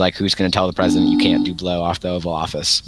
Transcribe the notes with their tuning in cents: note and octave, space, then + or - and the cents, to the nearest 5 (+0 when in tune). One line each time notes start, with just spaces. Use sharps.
B3 +0 D4 +0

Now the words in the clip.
like who's going to tell the president you can't do blow off the Oval Office?